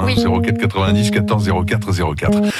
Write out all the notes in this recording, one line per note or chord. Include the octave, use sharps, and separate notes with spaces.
A#3
G#3
G#3